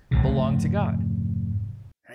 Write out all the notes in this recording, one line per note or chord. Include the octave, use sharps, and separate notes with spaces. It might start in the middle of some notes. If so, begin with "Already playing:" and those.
F1 A#1 G#2 C#3